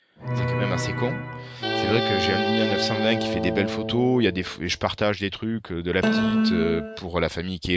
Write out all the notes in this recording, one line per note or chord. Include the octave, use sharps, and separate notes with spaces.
D#2 B2 B4
A2 G4
A3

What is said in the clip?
C'est quand même assez con. C'est vrai que j'ai un Lumia 920 qui fait des belles photos, il y a des, je partage des trucs euh, de la petite euh, pour la famille qui est